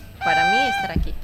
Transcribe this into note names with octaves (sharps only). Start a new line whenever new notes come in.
G5